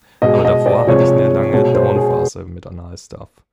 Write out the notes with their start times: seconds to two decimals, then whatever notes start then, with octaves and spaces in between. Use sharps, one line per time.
0.22 B2 G#3 D#5
0.45 D#5
0.66 D5
0.87 C3 F3 G#3 C#5
1.53 B2 G#3 C#5
1.75 C5
1.96 G#4